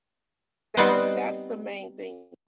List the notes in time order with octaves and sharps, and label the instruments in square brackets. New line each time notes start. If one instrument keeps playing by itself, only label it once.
[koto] G3 B3 C4 D#4 B4 C5